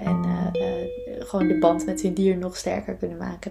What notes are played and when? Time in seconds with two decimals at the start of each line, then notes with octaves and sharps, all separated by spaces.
0.07 F3
0.55 B4
1.41 D#4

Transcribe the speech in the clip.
En uh, uh, gewoon de band met hun dier nog sterker kunnen maken.